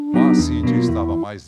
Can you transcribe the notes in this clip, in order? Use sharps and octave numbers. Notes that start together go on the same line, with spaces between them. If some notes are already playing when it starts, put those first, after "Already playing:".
Already playing: D4
F#3 B3 D#4 G4
E2
B2 F#3 A#3
F4
E2 E4